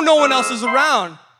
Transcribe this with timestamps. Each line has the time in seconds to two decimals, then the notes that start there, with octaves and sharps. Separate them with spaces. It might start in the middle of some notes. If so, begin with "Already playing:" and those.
0.18 F2 G#3 A#3 F4 E6
0.66 E5 G5 B5 C6